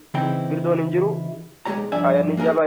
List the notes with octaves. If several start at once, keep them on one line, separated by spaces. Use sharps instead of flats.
C#3 E3 C4 D#4 E4 G5
B1 G#3 A3 G4 C#5 A#5
G2 F3 D4 D5 E5 G#5
A#3 F#4 G#4 A#4